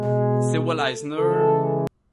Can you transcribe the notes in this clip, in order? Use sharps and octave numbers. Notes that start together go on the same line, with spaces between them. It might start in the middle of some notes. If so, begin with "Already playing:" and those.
Already playing: B2 G#3
G#4
A4
C#3 E3 G#3 A4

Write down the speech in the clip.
C'est Will Eisner.